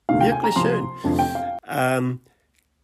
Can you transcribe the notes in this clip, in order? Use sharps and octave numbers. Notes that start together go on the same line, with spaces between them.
D2 C3 D#3 F5
G5
G#5
A#5
C2 C3 F3 C6
F1 F2 D3 F3
G5
F5